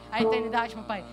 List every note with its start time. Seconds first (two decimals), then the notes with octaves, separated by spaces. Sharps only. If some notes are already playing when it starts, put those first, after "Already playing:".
0.20 A3